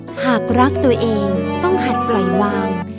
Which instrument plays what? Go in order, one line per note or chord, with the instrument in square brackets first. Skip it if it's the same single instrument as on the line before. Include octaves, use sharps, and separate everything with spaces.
[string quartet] B3 [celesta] C#5
[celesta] F#4
G4
E5
[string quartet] C#4 [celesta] E5
[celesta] C#5
[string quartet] D4 [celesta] A#4
[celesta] F#4
[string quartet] B3 [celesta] F#5
[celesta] D6
[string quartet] B3 [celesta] G4
[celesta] E5
[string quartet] D4 [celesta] A#4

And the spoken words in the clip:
หากรักตัวเองต้องหัดปล่อยวาง